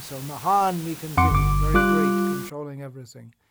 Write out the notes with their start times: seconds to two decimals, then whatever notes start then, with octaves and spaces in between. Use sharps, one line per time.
1.17 F2 F#5 C6 D6 C#7
1.30 G1 D6
1.74 G3 F4 D6 F#6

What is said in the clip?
So Mahan, we can think, very great, controlling everything.